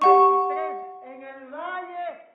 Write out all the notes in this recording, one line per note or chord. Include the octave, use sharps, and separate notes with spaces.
G4 F#5 C#6